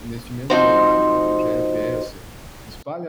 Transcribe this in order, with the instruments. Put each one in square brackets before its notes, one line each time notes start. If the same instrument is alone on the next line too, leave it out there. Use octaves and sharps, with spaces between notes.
[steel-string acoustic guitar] F3 C4 D#4 F#4 C5